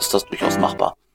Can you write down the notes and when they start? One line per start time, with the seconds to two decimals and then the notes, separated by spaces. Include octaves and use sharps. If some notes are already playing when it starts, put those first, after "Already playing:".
Already playing: B4
0.41 G2 E3 G3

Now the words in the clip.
ist das durchaus machbar.